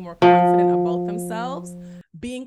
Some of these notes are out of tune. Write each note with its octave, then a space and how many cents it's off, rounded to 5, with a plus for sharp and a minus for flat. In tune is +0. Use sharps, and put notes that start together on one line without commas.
F3 +20